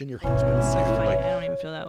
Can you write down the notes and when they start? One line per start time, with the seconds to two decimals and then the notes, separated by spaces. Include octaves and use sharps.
0.24 G#1 B2 E3 C#4 C#5